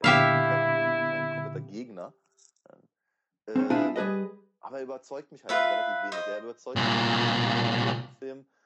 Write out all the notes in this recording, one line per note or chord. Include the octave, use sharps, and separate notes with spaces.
A#2 D3 B3 E4 G4 E5 F5
C4 C#4
B3 C4 D4 E4 F4 G#4
G3 G#4 B4 D#5
F4 B4 E5
C5 D#5
C2 A#2